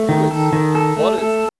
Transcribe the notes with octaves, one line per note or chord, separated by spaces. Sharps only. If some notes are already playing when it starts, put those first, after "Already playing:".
Already playing: A3
D#3
A4
D#3
A4
A3
A4